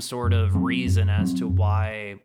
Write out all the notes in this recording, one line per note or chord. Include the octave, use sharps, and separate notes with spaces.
F#2
F#3 C4
F#2
F#3 C4
F#2